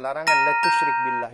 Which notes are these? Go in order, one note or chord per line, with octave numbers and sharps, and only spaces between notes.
A#5 F6 A#6 D#7
A#5 G6